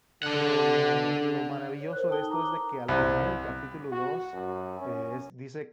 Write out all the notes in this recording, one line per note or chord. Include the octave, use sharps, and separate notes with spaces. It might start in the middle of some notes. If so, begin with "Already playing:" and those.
D3 A4 F#5
C#5
A#4 C5 F#6
D#4 A4 G5 A5 D#6 G7
A#5 D6
C2
F#4
F#2
C#4